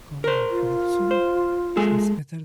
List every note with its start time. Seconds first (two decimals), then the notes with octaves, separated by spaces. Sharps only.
0.24 A#4 C5
0.50 F4
1.11 C5
1.77 G#3 G#4 A4